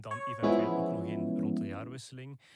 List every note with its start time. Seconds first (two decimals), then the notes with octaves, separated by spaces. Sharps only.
0.11 C#5
0.43 E3 F3 G#3 B3 C#4 E4